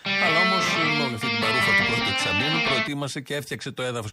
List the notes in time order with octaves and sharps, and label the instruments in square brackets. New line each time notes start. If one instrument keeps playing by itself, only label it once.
[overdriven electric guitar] G3
A3
F3
G3
A3
A#3
A#3
A3
G3
A#3
C4
D4
C4
A#3
A3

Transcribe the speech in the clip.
Αλλά όμως με όλη αυτή την παρούφα του πρώτου εξαμήνου προετοίμασε και έφτιαξε το έδαφος